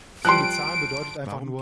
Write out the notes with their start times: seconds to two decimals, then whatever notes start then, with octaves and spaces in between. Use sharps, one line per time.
0.25 F3 G3 C6 F#6 D7